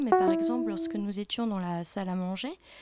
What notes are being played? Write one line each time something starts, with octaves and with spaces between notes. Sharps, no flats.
F#4
E4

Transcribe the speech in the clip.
Mais par exemple, lorsque nous étions dans la salle à manger,